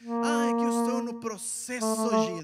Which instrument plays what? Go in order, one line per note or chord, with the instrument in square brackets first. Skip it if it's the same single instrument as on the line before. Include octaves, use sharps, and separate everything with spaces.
[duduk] A#3
A3
A3
A3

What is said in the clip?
ah, é que eu estou no processo de